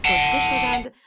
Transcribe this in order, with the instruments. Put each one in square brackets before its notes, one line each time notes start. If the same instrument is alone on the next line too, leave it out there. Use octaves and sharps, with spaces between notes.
[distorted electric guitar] F#5 A5